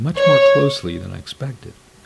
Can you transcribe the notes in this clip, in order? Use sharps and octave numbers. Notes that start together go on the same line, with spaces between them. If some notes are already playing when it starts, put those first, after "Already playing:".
C#5